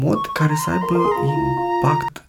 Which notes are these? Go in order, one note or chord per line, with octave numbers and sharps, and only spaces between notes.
C#6
C#6
C6
A#5
C6
A#5
A#4 C6
A#4 C6
G#4
F4 A#5
F4 A#5
E4
F4
F4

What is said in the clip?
mod care să aibă impact